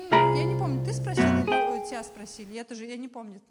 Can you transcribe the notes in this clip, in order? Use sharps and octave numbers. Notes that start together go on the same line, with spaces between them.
C2 F4 G#4 A#5 B5
B1 F#2 F#3 B3 F#4
G#4 G5